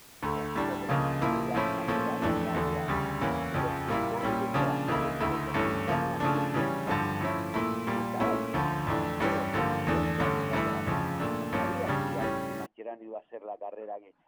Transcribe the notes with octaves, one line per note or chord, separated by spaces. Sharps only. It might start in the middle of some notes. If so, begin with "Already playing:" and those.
D2 D3 A3
A2 G3 D4
C#2 C#3 F3 A#3
A#2 F3 A#3 E4
A2 F3 C#4 E4
A#2 F3 A3 C#4
F2 E3 A3 D4
E2 D3 A3
D2 C#3 G3
E2 E3 A#3 C#4 E4
F2 C#3 F3
A#2 G3 A#3 E4
A#2 G3 C#4 E4
C#3 F3 A#3 D4
C#2 C#3 E3 A#3 E4
D2 D3 A3 E4
G2 E3 A3 C#4
C#3 F3 A#3
C#3 F3 A3 D4
C#3 E3 G3 C#4
G2 D3 F3
A2 F3 C#4 E4
A#2 A3 E4
A#2 G3 A#3
A#2 A3 C#4 E4
D2 D3 F3
F2 E3 A3 D4
G2 E3 G3 C#4
G2 D3 F3 A#3
E2 E3 A3 D4
G2 D3 A3 C#4
G2 E3 A3 E4
F2 C#3 F3
A#2 A3 D4
G2 F3 A#3 C#4
C#3 G3 D4
A2 G3 C#4